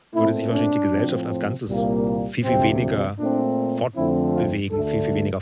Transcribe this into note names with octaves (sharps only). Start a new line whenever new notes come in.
A#2 A3 C4 E4
D4
A2 F3 C4
C2 A#2 G3 A#3
D2 C3 F3 C4
A#2 A3 C4 D4
F2 D3 F3 A3 C4 E4
F4
D2 D3 A3 A4